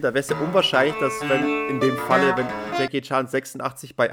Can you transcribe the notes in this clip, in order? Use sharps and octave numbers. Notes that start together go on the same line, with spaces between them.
D#2
A#2
A3
D3
A3
D5
A#2
F#3
B2
G#2
F4